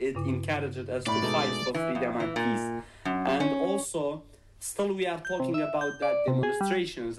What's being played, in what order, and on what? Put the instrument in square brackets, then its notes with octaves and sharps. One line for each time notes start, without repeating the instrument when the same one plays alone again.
[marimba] G2 C#3 E4
[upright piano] A2 B5 [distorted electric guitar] D5
[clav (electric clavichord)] B2 A3 D#4 [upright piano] G#3
[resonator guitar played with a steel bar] E3
F2
E3
A#2
F#2
C#4
[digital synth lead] G6
C3
E5
G6
D5
C3
G#4
G3